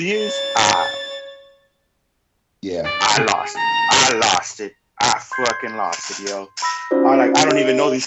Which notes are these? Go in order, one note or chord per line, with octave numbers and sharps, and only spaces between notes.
C#5 A6
D5
G#4
A#5
C6 G6 G#6 C7
B5 E6 A#6
C#4 D#4 F4 F#4 C5 D5
D#4 G4 D#5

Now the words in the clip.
yous, I Yeah. I lost. I lost it. I fucking lost it, yo. I like I don't even know these